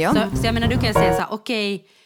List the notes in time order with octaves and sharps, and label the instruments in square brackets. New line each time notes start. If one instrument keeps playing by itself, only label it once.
[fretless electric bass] F#3 G3
A#1 C3
F#1
G#1 E2 A2
D#1 E2 A#2
[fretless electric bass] D#1 E3 [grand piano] A#4 C#5 F#5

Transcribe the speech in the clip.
Ja. Så, så jag menar, du kan säga så här, okej,